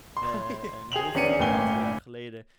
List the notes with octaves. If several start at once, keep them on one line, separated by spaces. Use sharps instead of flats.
C6
G#4 G5 F7 F#7
E2 C#4 D4 C#7 D#7
G1 A2 A#3 G5 G#5 G7